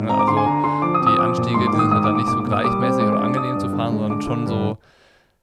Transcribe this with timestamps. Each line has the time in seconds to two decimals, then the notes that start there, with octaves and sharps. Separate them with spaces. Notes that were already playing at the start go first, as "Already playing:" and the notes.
Already playing: G#2
0.09 C4 A#5
0.19 D6
0.27 D3 C6
0.37 G#5
0.46 D3 A#5
0.64 D3 C6
0.82 F3 D6
0.94 D#6
1.00 C4
1.07 D#6
1.18 F3 D6
1.37 A#2
1.54 G#2 C6
1.67 D6
1.73 D#3
1.79 D#6
1.91 G#2 D#6
2.04 D6
2.09 G#2
2.15 D6
2.27 A#2 D6
2.40 D6
2.47 A#2
2.53 D#6
2.64 G3 D6
2.82 C4
3.00 G#3 D6
3.12 D6
3.18 D4
3.24 D6
3.37 D4 D#6
3.55 G2
3.73 D3
3.92 G#3
4.10 D3 D6
4.27 D3
4.46 G2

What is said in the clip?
Ne? Also die Anstiege, die sind halt dann nicht so gleichmäßig oder angenehm zu fahren, sondern schon so